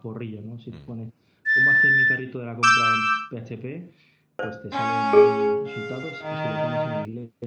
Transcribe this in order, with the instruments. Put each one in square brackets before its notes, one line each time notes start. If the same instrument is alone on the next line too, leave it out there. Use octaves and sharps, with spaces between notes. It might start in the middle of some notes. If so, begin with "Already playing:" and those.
[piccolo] A6
[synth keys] D6 E6 G6
[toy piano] C5
[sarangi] C#4
[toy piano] G#4
[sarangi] F5
D#3